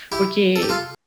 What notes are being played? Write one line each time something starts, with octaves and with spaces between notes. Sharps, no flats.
E4 G4
A4
G4
F4 A4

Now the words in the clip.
porque